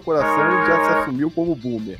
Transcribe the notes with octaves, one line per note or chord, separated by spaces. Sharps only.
G#3 D#4 A#4 C#5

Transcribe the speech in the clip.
coração e já se assumiu como boomer.